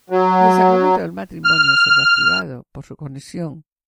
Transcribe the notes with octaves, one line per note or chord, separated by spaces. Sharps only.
F#3
F6